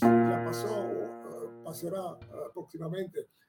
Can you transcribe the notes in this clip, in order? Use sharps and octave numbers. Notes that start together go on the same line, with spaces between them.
A#2 F4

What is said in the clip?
ya pasó o pasará próximamente